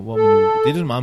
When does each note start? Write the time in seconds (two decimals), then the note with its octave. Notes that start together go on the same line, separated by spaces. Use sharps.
0.15 A4